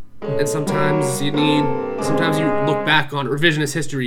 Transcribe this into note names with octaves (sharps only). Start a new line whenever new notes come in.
G#3 C#4 A4
F#3 G3 A#3
G2 A#3 C4 A4
C#3 G#3 C4 D6